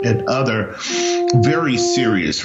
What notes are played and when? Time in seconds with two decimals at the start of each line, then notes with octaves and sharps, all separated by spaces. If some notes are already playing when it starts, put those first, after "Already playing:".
Already playing: G4
0.90 F4
1.74 F4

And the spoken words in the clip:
and other very serious